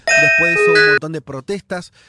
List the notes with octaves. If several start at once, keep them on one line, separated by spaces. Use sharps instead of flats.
E5 G6 A#6 D#7 E7
G#4
F#6 G#6 B6